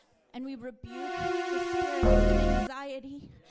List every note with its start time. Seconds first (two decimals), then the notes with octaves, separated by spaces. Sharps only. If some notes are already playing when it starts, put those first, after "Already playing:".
0.83 F4 F#4
2.03 D#1 G#3 C5 D#5